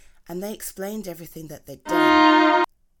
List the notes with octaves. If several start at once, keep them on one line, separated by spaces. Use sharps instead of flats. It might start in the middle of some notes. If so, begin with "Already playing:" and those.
D#4 F4